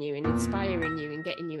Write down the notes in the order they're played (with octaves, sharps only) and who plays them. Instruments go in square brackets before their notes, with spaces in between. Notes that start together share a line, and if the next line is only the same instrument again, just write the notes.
[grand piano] E2 A#2
E6 A#6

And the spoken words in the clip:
you and inspiring you and getting you